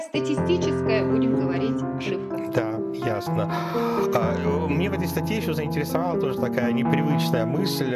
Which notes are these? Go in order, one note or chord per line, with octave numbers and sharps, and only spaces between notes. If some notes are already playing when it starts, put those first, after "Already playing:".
C3
F2
C3
C3
C4
C#3
C4
F4
G3
E4
E4
G3
F4
E3
F4
A#3
G3
F2
F2
C#3
E3
E3
A#3
E3
C4
G3
A#2
A#2
E3
E3
E4
C#3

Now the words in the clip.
статистическая, будем говорить, ошибка. Да, ясно. А, мне в этой статье еще заинтересовала тоже такая непривычная мысль